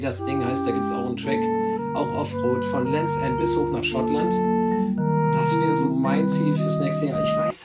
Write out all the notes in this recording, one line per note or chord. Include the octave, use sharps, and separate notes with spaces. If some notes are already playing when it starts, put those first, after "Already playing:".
Already playing: F#2
E4 G4
C#4
G#3
B2
A#3 A4
G3
D3 A#4
G2
A#3 B4
G3
D3 A#4
D2
F4
D4
A#3 A4
F#3
A#3
G3
D#3 A#4
C3
E4
C4
G3 B4
D#3
F#4 D#5
D4
A3 D#5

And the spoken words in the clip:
das Ding heißt, da gibt es auch einen Track, auch Offroad von Lens End bis hoch nach Schottland das wäre so mein Ziel fürs nächste Jahr. Ich weiß